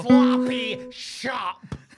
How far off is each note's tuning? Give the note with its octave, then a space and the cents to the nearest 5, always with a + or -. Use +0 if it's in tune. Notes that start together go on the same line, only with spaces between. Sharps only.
B3 +30